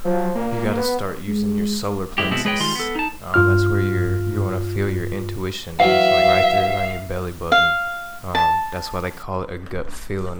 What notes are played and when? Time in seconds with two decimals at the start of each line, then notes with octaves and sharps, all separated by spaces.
0.05 F3 F#3
0.35 A#2 A#3
0.78 B3
1.28 G#3
2.18 F#2 G#3 E4 G4
2.31 B2 G#3 B3 C4 E4
2.45 G#3 G#4 B4 C#5 D#5 G5
2.60 D#3 G3 G#3 F4 C6
2.75 B3 A4
2.95 D#4 A5
3.34 G2 F4 F6
5.80 E3 F#3 E5 F5
7.52 F5
8.35 A5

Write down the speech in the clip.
you got to start using your solar plexus. Um, that's where you're you're going to feel your intuition. That's like right there around your belly button. Um, that's why they call it a gut feeling.